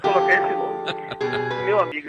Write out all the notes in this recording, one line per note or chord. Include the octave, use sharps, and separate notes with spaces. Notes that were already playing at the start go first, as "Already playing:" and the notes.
D3 F3 G#3 G4
B2 G3 G#4
B4